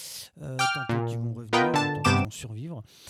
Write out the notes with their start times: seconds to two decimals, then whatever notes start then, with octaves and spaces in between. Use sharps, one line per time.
0.59 G5 D6 F6
0.89 A#2
1.53 B3 F4 A#4 B4 D#5 G5
1.74 D3 A5
2.04 G2 C3 B3 G5 D6 E7